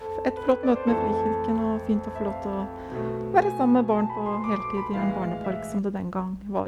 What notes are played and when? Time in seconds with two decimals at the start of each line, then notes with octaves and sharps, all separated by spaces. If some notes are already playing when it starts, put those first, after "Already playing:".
Already playing: F2 A4
0.37 B4
0.63 D5
0.75 C5
0.87 F2 E3 A3 A4
1.13 A4
2.15 E5
2.28 F5
2.92 B2 A3
3.42 G#5
3.93 A5
4.10 B5
4.26 C6
4.44 D6
4.60 D6
4.77 B5
4.94 A2 E3 G#3 F5
5.20 F5
5.44 E5